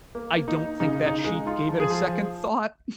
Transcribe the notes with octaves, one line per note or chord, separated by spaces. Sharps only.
A#3
A#3
D#4
D#4
C#3 D#4
C#3 D#4
G#3
D#4 F4
F3
G#4
F3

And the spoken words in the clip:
I don't think that sheep gave it a second thought.